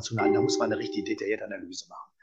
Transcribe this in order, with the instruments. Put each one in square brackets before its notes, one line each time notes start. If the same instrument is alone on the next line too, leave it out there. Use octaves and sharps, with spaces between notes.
[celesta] D#4 F#4 G4 G5 C7